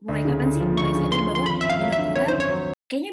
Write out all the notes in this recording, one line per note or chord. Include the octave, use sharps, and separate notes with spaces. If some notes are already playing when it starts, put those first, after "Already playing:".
D2
C#3
D2
F3
D2 C#6
C#3
D2 C6
F3
C6
G#1 B5
F#2 E5
F5
F#3
E5
D3
G#1 C#5
F#2 C5
C#5
F#3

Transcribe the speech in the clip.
Mulai kapan sih mulai sadar bahwa binokular kayaknya